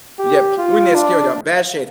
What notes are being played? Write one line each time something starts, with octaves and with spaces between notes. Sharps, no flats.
G4
F4
D4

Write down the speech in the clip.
Ugye úgy néz ki, hogy a belsejét